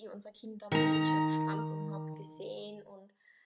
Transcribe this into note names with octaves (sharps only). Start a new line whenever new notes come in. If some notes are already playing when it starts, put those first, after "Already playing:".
D#3 A#5